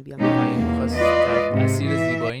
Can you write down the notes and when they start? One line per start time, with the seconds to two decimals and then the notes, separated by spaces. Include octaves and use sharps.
0.18 B2 G#3 B3 C#4 D#4 G4
0.51 E2 A#3
0.94 G#3 F4 B4 D5 D#5
1.49 G#2 C3
1.84 E3 E5